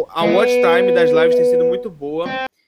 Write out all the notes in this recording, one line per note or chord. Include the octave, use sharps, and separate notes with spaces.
G#3
B3
C4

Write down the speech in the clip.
o- a watch time das lives tem sido muito boa.